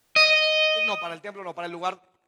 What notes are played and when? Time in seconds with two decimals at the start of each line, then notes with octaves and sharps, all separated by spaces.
0.16 D#5